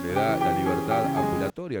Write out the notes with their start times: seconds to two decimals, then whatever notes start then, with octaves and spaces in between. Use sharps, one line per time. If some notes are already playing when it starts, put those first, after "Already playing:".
Already playing: C#4
0.09 C#3
0.16 G4 G5
0.28 E3
0.41 G4 G5
0.47 E3
0.65 C#4 G#4 G#5
0.85 E3
0.91 G4 G5
1.04 C#3
1.16 G#4 G#5
1.22 G#3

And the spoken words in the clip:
le da la libertad ambulatoria